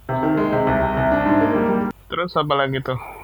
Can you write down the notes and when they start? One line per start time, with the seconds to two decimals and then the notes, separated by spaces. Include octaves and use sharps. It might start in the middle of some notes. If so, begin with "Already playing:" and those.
0.09 C3
0.23 D#3
0.37 G#3
0.52 C3
0.67 C2
0.82 C3
0.97 C2
1.12 D4
1.25 G#2
1.41 A#3
1.55 G3
1.69 G3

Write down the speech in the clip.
Terus apa lagi tuh?